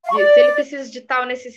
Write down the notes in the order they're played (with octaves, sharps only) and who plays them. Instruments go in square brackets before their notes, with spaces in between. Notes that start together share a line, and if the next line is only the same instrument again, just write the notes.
[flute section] F5
C#6
D5